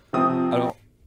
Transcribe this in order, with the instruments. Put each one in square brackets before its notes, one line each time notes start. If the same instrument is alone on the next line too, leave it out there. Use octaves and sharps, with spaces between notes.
[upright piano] C3 F3 C4 D#6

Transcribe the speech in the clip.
Alors,